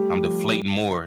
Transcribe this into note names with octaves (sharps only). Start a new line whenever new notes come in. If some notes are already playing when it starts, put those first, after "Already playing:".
Already playing: G3 A3 G4
F3